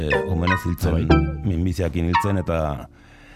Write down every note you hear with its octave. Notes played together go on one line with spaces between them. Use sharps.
G3 A#4 B4 A6 D#7
B5 C6 D#6 F#6 A#6
D2 E3 G5 E6 G6 D7
A5 A#5 C#6 D6 E6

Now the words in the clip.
omenez hiltzen, minbiziakin hiltzen, eta